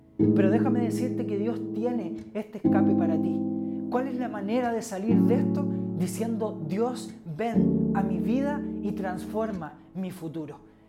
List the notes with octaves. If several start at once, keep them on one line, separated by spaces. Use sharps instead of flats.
A2 E3 G#3 D#4
G#2 E3 C4 D#4
A2 F#3 C#4
D#2 D#3 F#3 A3 C#4